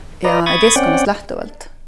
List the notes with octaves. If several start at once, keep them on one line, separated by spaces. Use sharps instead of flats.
B4 D5 D#5 A#5
B5 C#6 D#6 G#6 A6
C4 C#4 D5 F#5 G5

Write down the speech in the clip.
ja keskkonnast lähtuvalt